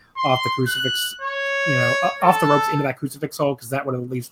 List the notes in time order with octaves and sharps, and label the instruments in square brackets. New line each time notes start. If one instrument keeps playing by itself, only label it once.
[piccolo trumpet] C6
F#6
C#5
A4